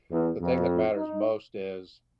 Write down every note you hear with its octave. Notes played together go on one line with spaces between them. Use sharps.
E2
F2
D#4